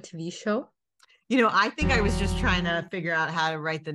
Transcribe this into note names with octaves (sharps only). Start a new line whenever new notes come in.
F1 E2 F#3 G3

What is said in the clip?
TV show? You know, I think I was just trying to figure out how to write the